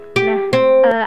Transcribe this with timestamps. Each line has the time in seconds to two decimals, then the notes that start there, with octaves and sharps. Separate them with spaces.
0.16 G4
0.53 C4